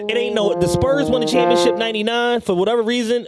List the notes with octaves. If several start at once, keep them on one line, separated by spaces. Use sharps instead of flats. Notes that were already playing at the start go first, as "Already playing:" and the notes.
Already playing: G#3
F3
D#3
F3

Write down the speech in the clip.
It ain't no the Spurs won the championship '99 for whatever reason.